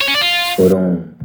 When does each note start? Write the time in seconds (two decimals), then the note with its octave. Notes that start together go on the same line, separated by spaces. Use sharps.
0.01 C#5
0.08 C#4
0.14 D5
0.21 F4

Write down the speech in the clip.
Foram,